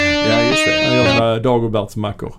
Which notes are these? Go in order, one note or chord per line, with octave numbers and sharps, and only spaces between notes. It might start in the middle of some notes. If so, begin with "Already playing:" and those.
Already playing: D4
D#4
C#4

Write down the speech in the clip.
Ja, just det. Han gör ja. såna Dagobertsmackor.